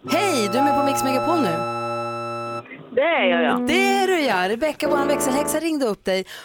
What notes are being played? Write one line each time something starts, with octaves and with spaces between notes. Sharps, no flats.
A#2 E6
D5 G#5
B3
E2 A3 D4 F4 C#5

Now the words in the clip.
Hej, du är med på Mix Megapol nu. Det är jag ja. Det är du ja. Rebecka, vår växelhäxa, ringde upp dig.